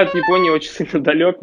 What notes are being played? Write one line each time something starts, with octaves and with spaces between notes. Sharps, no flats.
C#5
C5
A5
C#6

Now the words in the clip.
от Японии очень сильно далек,